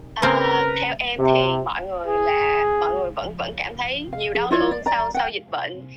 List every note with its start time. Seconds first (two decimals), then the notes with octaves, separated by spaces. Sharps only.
0.22 C#3 A#3 C4 A#4 B4 A#5
1.18 C3
2.07 G#4
4.13 F5
4.35 G#4
4.51 E4 F4 C#5 D5
4.71 D5
4.86 D5 A#5
5.14 F#5 G5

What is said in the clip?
À, theo em thì mọi người là mọi người vẫn vẫn cảm thấy nhiều đau thương sau sau dịch bệnh.